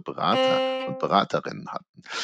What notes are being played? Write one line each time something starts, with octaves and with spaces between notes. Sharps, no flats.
C4